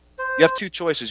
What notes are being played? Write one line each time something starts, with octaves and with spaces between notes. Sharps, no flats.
C5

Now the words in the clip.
You have two choices.